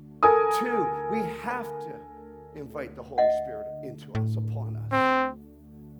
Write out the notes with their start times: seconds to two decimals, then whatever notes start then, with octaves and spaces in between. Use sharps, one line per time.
0.23 A4 A#4 G#5 D#6
3.18 D#5 E5 F#5
4.15 A2
4.92 C4